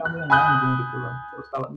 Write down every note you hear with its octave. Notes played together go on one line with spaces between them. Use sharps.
F#6
G#5 B5 D#6 F#6 G6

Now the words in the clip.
kamu yang nanggung gitu loh. Terus kalau